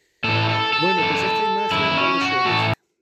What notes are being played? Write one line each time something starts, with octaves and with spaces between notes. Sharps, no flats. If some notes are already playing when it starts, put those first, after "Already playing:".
A2 E3 A4
A4
A4
F#2 E3
F#2 D#3 E4
C#4
F#4
A2 E3 A4